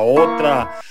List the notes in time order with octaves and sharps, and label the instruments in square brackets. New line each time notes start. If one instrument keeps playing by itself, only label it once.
[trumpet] A#3 [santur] E4 C#6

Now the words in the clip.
otra